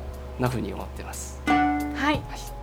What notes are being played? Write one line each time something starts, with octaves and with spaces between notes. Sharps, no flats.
D4 F#5